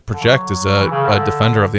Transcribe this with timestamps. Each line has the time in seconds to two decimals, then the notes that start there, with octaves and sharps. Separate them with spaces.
0.13 D3
0.22 F#3
0.78 E3
0.91 C#3
1.06 D3